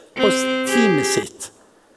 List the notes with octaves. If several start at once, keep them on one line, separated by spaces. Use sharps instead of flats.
C4
G4 G#4